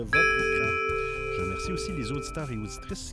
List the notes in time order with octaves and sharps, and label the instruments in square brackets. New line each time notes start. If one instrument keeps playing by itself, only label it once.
[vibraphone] G4 A4 [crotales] E6 D7 D#7 [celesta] G#6